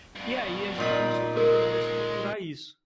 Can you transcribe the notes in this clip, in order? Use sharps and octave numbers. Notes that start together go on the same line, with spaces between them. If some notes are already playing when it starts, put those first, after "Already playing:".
G2 B2
A#2 D#4 B5
G#3 C#4 A#4